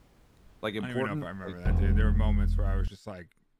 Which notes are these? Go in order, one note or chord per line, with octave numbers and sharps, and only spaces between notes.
E1